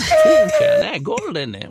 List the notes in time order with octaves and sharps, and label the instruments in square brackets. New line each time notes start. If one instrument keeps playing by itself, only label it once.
[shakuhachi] F5
D#5
D#5
D5